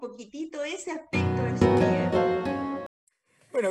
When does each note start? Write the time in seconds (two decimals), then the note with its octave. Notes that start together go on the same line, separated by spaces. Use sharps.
1.13 F#2 B2 D#3
1.61 A2 E3 B3 C4 F#4 A#4
1.80 F3 F#3 C#5 D#5
2.12 F#4 A4 C5 F5
2.45 C#4